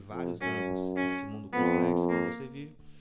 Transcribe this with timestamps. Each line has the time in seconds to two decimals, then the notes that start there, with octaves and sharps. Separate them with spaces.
0.13 F2
0.40 F#2 C#4
0.96 C#4
1.52 F2 B3
2.09 A#3